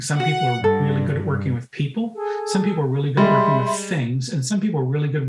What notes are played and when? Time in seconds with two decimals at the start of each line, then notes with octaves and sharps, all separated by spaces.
0.20 F#4 F#5
0.64 G2 A4
2.14 G#4 A4
3.17 G3 G#3 E5 B5 C6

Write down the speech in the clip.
Some people are really good at working with people. Some people are really good at working with things, and some people are really good